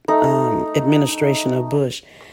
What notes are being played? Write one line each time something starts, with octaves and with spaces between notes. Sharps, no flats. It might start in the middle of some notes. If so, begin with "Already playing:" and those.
A3 D#4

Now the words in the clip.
um, administration of Bush.